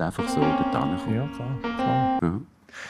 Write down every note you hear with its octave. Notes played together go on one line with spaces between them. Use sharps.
A#3
C4
A#3 C#4
A#3
C4